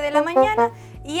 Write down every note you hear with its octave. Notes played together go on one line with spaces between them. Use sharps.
D4
C4
A#3